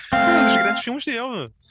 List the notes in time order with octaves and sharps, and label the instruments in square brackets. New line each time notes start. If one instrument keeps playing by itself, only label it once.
[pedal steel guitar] A3 C4 [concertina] F5